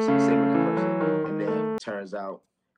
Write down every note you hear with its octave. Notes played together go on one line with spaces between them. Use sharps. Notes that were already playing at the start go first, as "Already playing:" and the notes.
Already playing: A3
C#3
A3
E3
F#3
D#3
D#3
A3